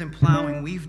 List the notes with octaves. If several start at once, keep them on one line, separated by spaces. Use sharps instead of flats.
C#3
D3
D4